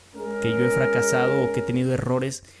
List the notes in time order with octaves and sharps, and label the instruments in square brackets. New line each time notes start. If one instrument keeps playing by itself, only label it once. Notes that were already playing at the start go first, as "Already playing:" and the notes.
[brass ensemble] G#3 C#4 G#4 A#4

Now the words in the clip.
que yo he fracasado o que he tenido errores